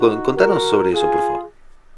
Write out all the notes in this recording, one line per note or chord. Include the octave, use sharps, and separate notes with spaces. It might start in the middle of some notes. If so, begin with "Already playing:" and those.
Already playing: D#4 F#4
F#4 A#4
F4 G#4